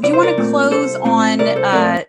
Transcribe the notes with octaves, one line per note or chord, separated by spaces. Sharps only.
C2 D5
C5
A#4 D5
A#2 A3 C4
C2 A4 C5
A#2 A3 C4
C2 A#4 D5
A4 C5
A#2 A3 C4 A#4 D5